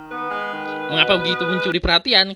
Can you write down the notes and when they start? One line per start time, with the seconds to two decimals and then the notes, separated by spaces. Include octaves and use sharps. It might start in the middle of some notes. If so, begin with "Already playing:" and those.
Already playing: D#3
0.11 B3 B4
0.30 G#3
0.50 D#3
0.68 G#3
0.87 B2
1.08 B2
1.27 B3
1.46 G#3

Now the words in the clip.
Mengapa begitu mencuri perhatian?